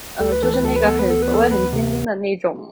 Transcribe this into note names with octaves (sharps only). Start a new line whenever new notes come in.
D2 A4
B4
E3 A4
B4
D2 A4
B4
B3 A4
B4
B3 A4
B4
B3
A4
B3 B4
C3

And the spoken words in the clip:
呃就是那个很所谓很精英的那种